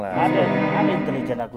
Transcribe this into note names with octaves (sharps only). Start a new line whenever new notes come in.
C3 D#3 G3 B3 D#4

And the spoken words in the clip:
lah, ada yang ada intelijen aku